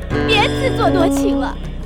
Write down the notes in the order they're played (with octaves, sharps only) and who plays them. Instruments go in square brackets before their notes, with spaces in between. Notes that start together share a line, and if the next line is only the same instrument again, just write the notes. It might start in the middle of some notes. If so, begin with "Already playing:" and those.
[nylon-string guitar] D2 B2 D3
[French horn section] C#4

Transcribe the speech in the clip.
别自作多情了，